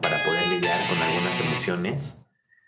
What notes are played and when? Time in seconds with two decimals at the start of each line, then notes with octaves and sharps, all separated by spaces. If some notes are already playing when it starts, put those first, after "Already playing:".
0.05 G#4
0.63 B2 A5